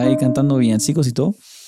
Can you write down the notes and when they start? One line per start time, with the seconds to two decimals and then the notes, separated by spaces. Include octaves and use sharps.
0.03 D4 D#5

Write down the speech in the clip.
ahí cantando villancicos y todo.